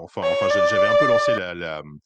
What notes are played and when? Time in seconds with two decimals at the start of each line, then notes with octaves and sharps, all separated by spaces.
0.23 C#5
0.51 D5